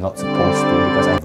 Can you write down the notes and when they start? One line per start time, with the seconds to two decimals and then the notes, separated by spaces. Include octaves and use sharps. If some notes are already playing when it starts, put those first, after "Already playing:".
0.14 D3 G3 C4 D5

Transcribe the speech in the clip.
not supposed to because i have